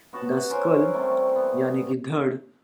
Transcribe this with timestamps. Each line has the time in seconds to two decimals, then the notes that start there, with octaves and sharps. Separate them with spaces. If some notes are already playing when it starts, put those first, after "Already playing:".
0.13 B3 F#4 B4 A5
0.49 C#4 A#4 C5 G#5
0.66 E4
0.94 C3 G3 A3
1.36 B3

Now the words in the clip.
the skull यानी कि धड़